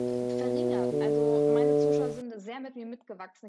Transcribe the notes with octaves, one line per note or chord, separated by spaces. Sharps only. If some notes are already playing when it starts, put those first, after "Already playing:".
Already playing: B2
D3